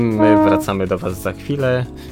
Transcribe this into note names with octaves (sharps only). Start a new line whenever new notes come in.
D#4